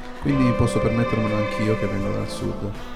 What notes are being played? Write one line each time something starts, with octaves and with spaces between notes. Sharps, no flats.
G3 C5 D5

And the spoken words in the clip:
Quindi posso permettermelo anch'io che vengo dal sud.